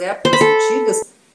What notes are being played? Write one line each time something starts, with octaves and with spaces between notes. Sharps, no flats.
C5
B5
A4